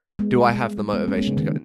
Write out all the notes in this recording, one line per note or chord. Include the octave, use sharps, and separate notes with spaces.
G#3 B3
G3
G#3
G3
G#3 B3
A#3 C#4
G#3 B3
C#3
D#3